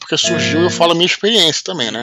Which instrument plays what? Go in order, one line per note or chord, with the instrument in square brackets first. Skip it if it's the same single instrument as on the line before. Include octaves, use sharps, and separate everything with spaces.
[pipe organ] G#2 G#6 A6 [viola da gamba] F3 [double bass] A#3 [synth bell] E5 D#7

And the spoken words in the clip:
porque surgiu eu falo a minha experiência também, né?